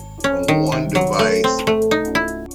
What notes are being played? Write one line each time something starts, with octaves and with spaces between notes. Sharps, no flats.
C#4
D#3
C3
F#3
A3
C4
A3
D#4
E4